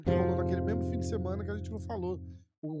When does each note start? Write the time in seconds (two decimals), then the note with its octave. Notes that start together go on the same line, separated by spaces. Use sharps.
0.06 F2 G#2 C3 F3